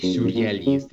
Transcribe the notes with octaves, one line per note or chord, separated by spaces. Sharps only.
F#2
F2
F#2
A#2
C#3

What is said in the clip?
сюрреалист,